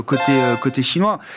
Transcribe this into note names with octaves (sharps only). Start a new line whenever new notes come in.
C5 F5 A5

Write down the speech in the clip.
côté, euh, côté chinois.